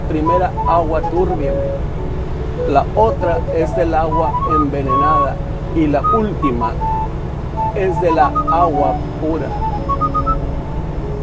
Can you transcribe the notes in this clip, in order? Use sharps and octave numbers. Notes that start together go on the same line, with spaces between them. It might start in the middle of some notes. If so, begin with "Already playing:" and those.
B5
A5
B5
G#5
G#5
F#5
C#5
B4
C#5
C#5
C#5
B4
C#5
D#5
E5
B5
A5
B5
C#6
D#6
C#6
D#6
C#6
B5
A5
A5
G#5
A5
B5
C#6
D#6
D#6
C#6
F#5
G#5
A5
G#5
C#6
D#6
D#6
E6